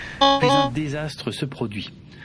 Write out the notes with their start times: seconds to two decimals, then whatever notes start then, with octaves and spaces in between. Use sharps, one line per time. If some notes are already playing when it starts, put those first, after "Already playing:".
0.21 C#4
0.42 B3
0.49 C#4